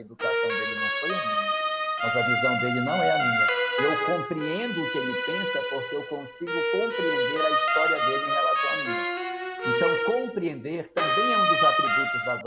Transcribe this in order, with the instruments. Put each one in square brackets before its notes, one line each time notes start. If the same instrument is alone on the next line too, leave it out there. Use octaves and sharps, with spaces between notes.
[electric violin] A#4
C#5
C#5
D#5
F5
F#5
F5
B4
G#4
B4
A#4
B4
D#5
F5
D#5
D#5
C#5
F4
F#4
A#4
D#5
F5